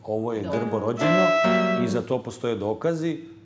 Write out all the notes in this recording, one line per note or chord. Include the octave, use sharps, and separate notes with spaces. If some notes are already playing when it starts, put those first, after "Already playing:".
G#3
D4 E4 C5 E5
F#3 G3 A#3